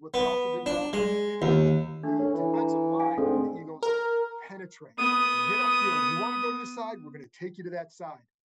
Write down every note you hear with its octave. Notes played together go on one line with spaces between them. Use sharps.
B3
D4
G#3
D#2
A3 D4
C#4 A4
E3
A#5
F5 G#5
G#2 A3 C4 D4 A4
A#4
B3 D#6